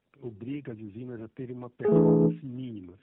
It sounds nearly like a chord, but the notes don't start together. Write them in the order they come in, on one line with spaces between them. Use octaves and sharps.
G#4 A3 E3 D4